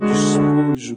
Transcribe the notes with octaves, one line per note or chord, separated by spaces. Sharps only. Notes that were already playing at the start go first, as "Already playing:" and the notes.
Already playing: G#3 D4 F#4
D3
D3